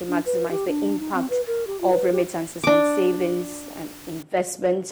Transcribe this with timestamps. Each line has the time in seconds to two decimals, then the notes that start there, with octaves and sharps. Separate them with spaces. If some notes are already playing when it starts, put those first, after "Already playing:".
0.08 D4
0.25 B4
0.50 G4
0.68 D4
0.99 D#4
1.14 C4
1.30 B4
1.46 A#4
1.67 G4
1.80 F4
1.92 B4
2.11 G4
2.63 D4 D6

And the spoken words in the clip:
to maximize the impact of remittances on savings, um, investments,